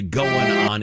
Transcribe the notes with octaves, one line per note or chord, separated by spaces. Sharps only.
F3 G#3 E4 G4